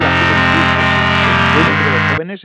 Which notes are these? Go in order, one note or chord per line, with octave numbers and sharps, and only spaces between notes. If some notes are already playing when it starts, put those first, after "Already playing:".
Already playing: F2 C3 F3 C4 D#4
G#3 C4
G#3 C4
G3 A#3
G2 D#3 G#3